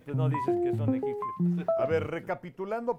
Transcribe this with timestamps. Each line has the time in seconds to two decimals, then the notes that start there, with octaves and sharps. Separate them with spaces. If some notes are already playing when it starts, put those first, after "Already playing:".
0.14 C3
0.34 B5
0.48 F4
0.73 A2
0.88 C4
1.03 G#4
1.22 C6
1.40 F3
1.68 E5
1.91 G2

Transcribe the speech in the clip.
Pues no dices que son egipcios. A ver, recapitulando